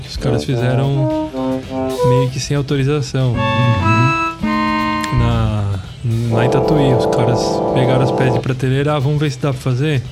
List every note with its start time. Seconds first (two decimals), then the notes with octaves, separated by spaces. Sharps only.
0.19 D2
0.51 A#2
0.94 D#4
1.33 C3
1.68 C3
1.97 B4
3.35 G#2 B2 C#5 A5
3.82 E4 E6
4.43 A3 D#4 C6
5.17 A#1 F2
6.29 A2 D3 E3 F3 G3